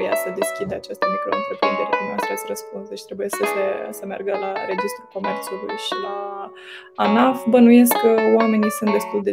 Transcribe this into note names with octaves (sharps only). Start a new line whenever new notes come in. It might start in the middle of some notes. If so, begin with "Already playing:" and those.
Already playing: F#3 B3 D4
E5
E5
D5
C#5
G#3 C#4 C#5
B4
B4
A4
F#4
E3 A3 D4 G#4
G#4
A4
A4
B4
G#3 C#4 B4
B4
A4
F#4
F#3 C#4
A4
G#4
A4
C#5
D5
F#3 A3